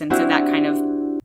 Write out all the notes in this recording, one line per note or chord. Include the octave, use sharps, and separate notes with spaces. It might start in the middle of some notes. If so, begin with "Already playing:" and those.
C4 D4 E4 F#4 G4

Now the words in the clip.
And so that kind of